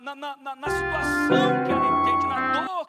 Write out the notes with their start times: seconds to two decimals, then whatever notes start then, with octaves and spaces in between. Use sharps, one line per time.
0.66 F1 C2 F4 G4
1.02 D4
1.30 C#3 E3 G#3 C4 F#4 B4
1.70 A#1 F2 E4 C#6
2.36 C4